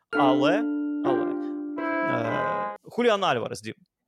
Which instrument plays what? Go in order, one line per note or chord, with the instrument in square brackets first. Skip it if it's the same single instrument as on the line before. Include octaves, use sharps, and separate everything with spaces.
[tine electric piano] D4 F6 [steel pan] A4 F5 B5
[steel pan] F4 G4 G5
[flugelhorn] E4 [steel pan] C5
[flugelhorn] G#3 [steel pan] C5 B5